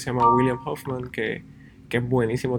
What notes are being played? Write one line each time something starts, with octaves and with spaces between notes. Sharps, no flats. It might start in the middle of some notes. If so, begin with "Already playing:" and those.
A#5 D6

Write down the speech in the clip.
se llama William Hoffman, que, que es buenísimo